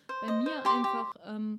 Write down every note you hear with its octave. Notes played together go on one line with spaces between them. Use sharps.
C5
D#5
C5
G4 C6 D6
G4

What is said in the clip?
bei mir einfach